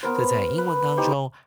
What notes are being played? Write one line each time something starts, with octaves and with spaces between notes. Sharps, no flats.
B3 A#4 C5
B4
D#4 G4 C5 C#6